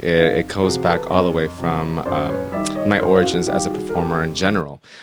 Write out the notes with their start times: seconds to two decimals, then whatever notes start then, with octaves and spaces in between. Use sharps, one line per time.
0.16 F2 D#4 F4
0.63 C3 F3 F#4 G#4
0.87 A4 B4
1.11 F2 C#5 D#5
1.58 C3 F3
2.05 F#2 C5 D5
2.29 B4 C#5
2.52 D#3 G3 D5 E5
2.75 C#5 D#5
2.99 F#2 A#4 C5
3.14 F4
3.23 E4 F#4
3.46 D#3 G3 F4 G4
3.70 F#4 G#4
3.89 A#4
3.94 F2 G4 A4
4.41 D3 F3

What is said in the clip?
It, it goes back all the way from um, my origins as a performer in general.